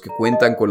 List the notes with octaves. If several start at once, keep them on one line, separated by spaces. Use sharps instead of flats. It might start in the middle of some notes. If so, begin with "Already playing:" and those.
A4 D5 A#5
G4 A5
D#5
A#4 D5 F5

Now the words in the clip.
que cuentan con